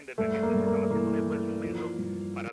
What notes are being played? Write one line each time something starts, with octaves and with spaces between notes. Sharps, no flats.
G2 A3
A#3
G2
A#3
E3 A#3
E3
F3
G2